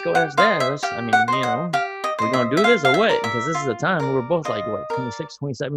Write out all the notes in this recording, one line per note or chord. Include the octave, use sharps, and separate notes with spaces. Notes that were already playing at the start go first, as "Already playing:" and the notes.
Already playing: G4
F#5
C5 D#5 F5
E5
G4 F5
F#5
C5 D#5
F#5
G4 F5
D#5
C5 D#5
E5
E5
F4 F5
F5
E5
A#4 D5
E5
F4
A#4 D5
F4 D#5
A#4 D5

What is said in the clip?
go ask dad. Let's, I mean, you know, we gonna do this or what? Because this is a time we were both like what 26, 27